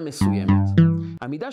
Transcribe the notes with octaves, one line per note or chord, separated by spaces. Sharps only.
G2
G2
E3